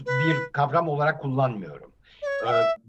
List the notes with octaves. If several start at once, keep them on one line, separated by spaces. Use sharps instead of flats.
B4
D5
C#5
G5
E5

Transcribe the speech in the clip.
bir kavram olarak kullanmıyorum. Ee,